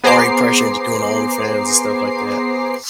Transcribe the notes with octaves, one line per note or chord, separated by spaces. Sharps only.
B3 G#4 C5 A#5 D6 C7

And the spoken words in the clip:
Already pressuring to doing OnlyFans and stuff like that.